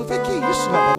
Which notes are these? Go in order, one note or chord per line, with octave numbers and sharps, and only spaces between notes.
B3 B4
B3
B3 C5
B3
G#4 C5